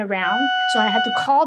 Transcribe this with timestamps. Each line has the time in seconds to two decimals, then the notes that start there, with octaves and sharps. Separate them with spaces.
0.22 F#5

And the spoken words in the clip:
around, so I had to call